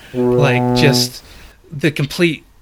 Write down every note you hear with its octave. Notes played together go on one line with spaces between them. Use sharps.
B2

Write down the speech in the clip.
like just the complete